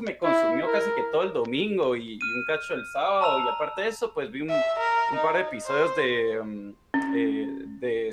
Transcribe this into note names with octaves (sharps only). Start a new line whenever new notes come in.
E4
A#4
F6 D#7
A5 A#5 E6 F7
E5
A#4
D#4
C5
C#4